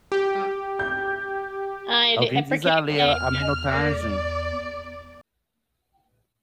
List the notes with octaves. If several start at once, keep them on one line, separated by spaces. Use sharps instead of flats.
G4
G6
E2 F6
D5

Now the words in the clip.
Ah. Ah, ele Alguém é diz porque ali ele a, pega. a minutagem.